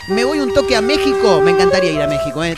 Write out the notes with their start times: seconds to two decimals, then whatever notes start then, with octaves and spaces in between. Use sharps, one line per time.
0.10 G4
1.70 C#5
1.95 E5